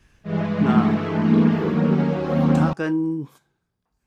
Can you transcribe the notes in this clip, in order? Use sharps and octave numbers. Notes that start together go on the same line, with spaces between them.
G2 E3 G#3
A3
G#3
A#3
D#2 D#3 F#3 A#3
C#4
C4